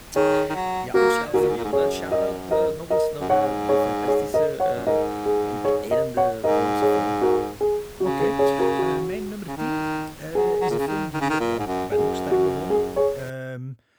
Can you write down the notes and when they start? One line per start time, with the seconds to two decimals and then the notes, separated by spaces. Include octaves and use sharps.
0.16 D#3 G#4 C#5
0.50 D#3
0.55 F#3
0.94 A#3 F#4 A#4
1.33 G#2 F#4 A#4
1.41 A#2
1.48 G#2
1.57 A#2
1.64 G#2
1.72 F#2 G#4 C#5
2.11 A#4 D#5
2.51 A#4 D#5
2.90 A#4 D#5
3.21 F#2
3.29 G#2 C#5 F#5
3.69 G#4 C#5
4.08 G#4 C#5
4.34 A#4 D#5
4.60 C#5 F#5
4.76 F#2
4.86 G#2 A#4 D#5
5.26 G#4
5.65 G#4 C#5
5.91 A#4 D#5
6.17 C#5 F#5
6.43 G#2 A#4 D#5
6.82 G#4 C#5
7.21 F#4 A#4
7.61 G#4
8.00 C#3 F#4
8.20 G#4
8.39 G#4 C#5
8.59 F#4 A#4
8.78 F#4
9.48 C#3
9.57 D#3
10.35 F#3 G#4
10.61 F#3
10.71 A#2
10.79 C#3
10.87 D#3
11.14 D#3
11.21 C#3
11.30 D#3
11.40 A#2
11.60 G#2
11.67 F#2
11.92 F#2 G#4
12.31 F#4
12.70 G#4
12.96 G#4 C#5